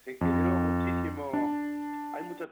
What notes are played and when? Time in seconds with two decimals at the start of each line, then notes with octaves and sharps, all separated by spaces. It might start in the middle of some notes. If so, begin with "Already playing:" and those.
0.21 F2
1.33 D4